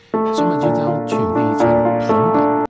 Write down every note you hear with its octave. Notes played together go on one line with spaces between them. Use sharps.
A3
D4
A#2
F4
A3
D4
A#2
F4
A3
D4